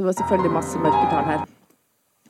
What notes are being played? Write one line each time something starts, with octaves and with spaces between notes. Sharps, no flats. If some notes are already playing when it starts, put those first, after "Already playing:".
F2 A#5
A#5
D3 G3 B3 C6
F2
D3 G3 B3
F2 A#5
G#5
D3 G3 B3 G5
G#5
F2